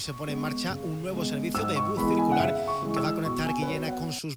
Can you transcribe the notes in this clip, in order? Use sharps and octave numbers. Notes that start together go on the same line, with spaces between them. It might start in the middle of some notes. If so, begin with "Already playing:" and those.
Already playing: C#6
G#3 B3
C#3
G#3 B3
G#2 E6
C#6
E3 G#3 B3 B5
G#5
F#5
C#3 E5
C#6
E3 G#3
E6
B2 C#6
G#5
B4
F#3 B3 C#5
F#5